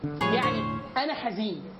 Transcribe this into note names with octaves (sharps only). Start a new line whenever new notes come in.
D3
A2 F3 G3 G#4 B4 C#5
E1 A2 D3 C#4 C5